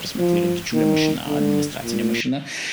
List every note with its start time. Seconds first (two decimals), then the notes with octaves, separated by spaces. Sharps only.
0.19 F3
0.73 D#3
1.27 D3
1.83 A#2